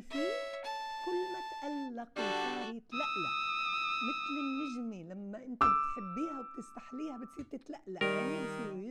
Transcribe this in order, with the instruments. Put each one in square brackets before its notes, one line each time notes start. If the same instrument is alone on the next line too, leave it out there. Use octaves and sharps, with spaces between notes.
[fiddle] C#5 E5
A5
[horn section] D3 G3 D4 [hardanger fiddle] F#4 A4
[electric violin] D#6 E6
[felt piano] D6 E6
[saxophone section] D#3 [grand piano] G3 [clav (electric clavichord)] A#4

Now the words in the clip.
فيه كل ما تقلق وصار يتلقلق مثل النجمة لما أنت بتحبيها وبتستحليها بتصير تتلقلق عينيه بصيروا